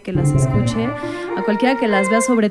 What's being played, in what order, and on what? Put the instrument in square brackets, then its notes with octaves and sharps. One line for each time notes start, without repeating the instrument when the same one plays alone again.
[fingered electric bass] D3 [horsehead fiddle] C4
[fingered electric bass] C3
[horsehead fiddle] C4
[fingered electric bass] A#2
[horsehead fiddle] D4
F4
A#4
C5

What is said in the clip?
que las escuche, a cualquiera que las vea, sobre